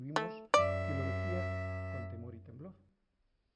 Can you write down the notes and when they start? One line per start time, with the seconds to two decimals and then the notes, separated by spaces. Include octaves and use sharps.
0.16 A3
0.54 F#2 D5 E5